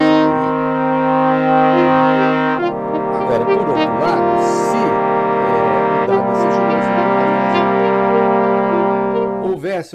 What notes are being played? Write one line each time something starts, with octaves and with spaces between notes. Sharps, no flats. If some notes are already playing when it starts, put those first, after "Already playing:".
Already playing: D#3 C4 D#4
F4
G4
C3 D#3 G3 A#3 F4
D#4
G4
G4
D#4
F4
C3 G3 A#3 G4
F4
G4
F4
D#4
F4
A#4
A#4
G4
F4
A#4